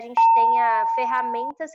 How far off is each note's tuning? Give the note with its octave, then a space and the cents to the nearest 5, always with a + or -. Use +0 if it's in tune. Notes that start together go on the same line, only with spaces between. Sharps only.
A#5 -40